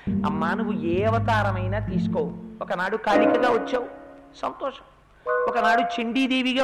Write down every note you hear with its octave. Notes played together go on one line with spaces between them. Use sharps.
G2 G3 A#3
A1 G#2
F3 A3
C#4 D#4 F4 B4 D#5 F5
B4 D#5 C6 C#6 D#6 F#6
F5 D6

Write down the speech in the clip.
అమ్మా నువ్వు ఏ అవతారమైనా తీసుకోవు ఒకనాడు కాళికగా వచ్చావు సంతోషం. ఒకనాడు చండీదేవిగా